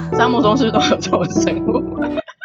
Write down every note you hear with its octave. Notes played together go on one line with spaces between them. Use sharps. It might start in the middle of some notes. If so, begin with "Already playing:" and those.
Already playing: E2
B2 A4
E2
G1 F#4
F#2
B1 E4
B1
B3 D4